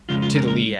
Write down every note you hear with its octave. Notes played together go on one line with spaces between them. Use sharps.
F2 C#3 G#3 F4
F4
A#4
A#4